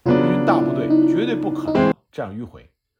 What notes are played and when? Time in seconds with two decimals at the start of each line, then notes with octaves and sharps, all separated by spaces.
0.06 C#3 F#3 B3 D4 F4
0.48 E4
0.90 D#4
1.68 D#4
1.75 E3 G#3 C4 E4